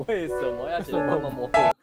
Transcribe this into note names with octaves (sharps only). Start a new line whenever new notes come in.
F#4 B4 D5
D4 A4 C#5 G#5
B4 D5 E5 G#5 A5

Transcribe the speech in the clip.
为什么要写这么模糊？